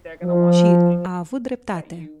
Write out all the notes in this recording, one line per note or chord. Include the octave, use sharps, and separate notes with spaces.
F3